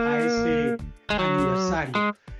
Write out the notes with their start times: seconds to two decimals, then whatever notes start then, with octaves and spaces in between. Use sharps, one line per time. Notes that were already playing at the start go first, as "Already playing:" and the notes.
Already playing: A#3
1.10 G#3
1.19 F#3
1.95 G#3